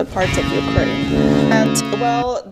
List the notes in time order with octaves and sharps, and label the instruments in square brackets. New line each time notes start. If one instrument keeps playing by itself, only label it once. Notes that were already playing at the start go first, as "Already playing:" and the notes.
[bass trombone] F#1 [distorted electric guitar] C#3
[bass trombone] A1
D2